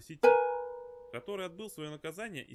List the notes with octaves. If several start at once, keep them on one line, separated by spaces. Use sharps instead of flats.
A#4 B4 G#5